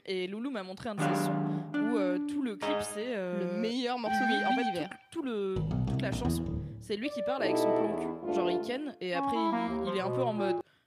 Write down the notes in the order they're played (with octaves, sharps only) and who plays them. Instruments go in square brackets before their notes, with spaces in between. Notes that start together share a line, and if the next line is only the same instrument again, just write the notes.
[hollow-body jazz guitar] D#3 F#3 G#3 D4 G4 F5
D4
G#2 G#4 D#5 A#5
[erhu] G5
[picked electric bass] G#1
B1
C2
A#1
E2
D1
[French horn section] D5
B2 D#4 E4 G4 A4
E2
D2 G2 A3 F4
[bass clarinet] C#4
E4
A#3
D#2
F3
B2
A#2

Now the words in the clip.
Et Loulou m'a montré un de ses sons où euh, tout le clip, c'est euh, le meilleur morceau lui, de en fait, l'univers. tout, tout le toute la chanson, c'est lui qui parle avec son plan cul, genre il ken, et après il, il est un peu en mode